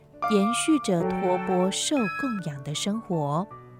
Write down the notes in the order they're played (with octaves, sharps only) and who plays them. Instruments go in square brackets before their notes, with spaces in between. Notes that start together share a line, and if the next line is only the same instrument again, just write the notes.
[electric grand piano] F5 D6
[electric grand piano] F#3 [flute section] A4 G5
[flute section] E6 G#6 [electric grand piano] D#7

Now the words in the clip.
延续着托钵受供养的生活。